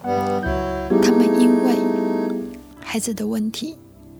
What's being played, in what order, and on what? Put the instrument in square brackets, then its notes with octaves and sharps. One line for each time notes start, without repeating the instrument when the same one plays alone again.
[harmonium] G2 G3 B3 [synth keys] F#5
[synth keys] C#2 G6 [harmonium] F#3 E4
[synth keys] G3 G4 G#6 [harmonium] A3 D#4 [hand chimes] B3 E4 G#4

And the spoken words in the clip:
他们因为孩子的问题。